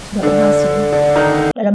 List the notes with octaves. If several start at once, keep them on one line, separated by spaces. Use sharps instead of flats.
D3 D4
D3 D4
D#3 D#4